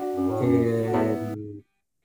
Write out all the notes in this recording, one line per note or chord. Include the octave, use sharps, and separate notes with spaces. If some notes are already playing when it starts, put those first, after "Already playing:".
Already playing: D4 F#4
F#2
A2
F#2
F#4
E2 B3 E4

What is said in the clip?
Eh,